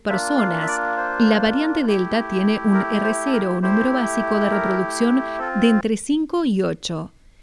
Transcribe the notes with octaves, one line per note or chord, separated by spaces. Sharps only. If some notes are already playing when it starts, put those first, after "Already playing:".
A#3 D4 F4 E5
F5
E5
D5
C5
A3 E4 G4
A#4
C5
A4
A#4
A3 E4 G4 C5
A#4
C4 F4 A4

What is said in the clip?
personas. La variante Delta tiene un R0 o número básico de reproducción de entre 5 y 8.